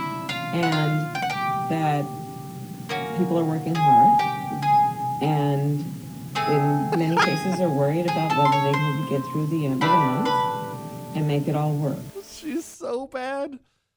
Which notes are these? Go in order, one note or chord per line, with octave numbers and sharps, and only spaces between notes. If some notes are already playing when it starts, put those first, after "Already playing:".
Already playing: D4 E4 E5
F4 F5
F#5
F4 F5
G5
F#5
G4 G5
A#3 C#4 F#4
G#4 G#5
G4 G5
G#4 G#5
A3 C4 G#4 G#5
G#4 G#5
G#4 G#5
A4 A5
C6
C#5 C#6
C5 C6
A3 D4 G4 B4 B5
B4 B5